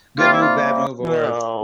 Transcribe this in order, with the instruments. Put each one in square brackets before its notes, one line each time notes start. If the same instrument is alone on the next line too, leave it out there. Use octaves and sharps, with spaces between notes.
[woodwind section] C3 G3 A#3 F4
E4
F4